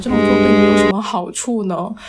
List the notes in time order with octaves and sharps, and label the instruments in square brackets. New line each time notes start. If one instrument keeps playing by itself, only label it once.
[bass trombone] G2 [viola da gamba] G#3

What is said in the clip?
这么做对你有什么好处呢？